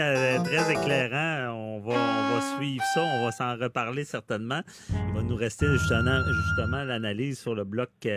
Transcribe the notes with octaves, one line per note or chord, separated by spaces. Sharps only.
C4 A4
A#1 F3 D6
B4
D#3 G#3 G#4 A4 B4 C5
A2 E3 G3 F#4
D#3 E3
C#4
G5
A1 F#2 G#3
E2 G2 D#3 F6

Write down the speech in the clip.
Euh, très éclairant. On va, on va suivre ça. On va s'en reparler certainement. Il va nous rester justement, justement l'analyse sur le bloc